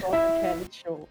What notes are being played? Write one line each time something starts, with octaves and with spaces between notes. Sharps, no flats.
E4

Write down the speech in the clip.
gosta de reality show.